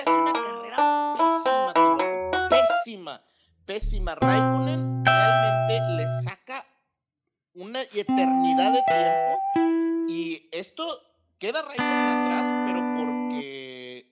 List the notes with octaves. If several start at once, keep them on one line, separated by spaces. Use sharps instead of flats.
E3
A#3
D4
E4
C4
E3
F#3
F#4
E5
F5
D1
B2 C4
E5 G5
C4 G5
B4 E5
E4
B3 D4